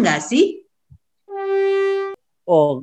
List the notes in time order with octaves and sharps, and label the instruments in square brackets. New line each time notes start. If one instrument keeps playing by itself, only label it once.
[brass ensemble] G4